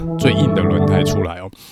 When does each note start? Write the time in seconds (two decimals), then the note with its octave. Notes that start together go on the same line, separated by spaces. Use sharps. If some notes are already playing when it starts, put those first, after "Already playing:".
Already playing: E3
0.21 G2 A3
0.60 D3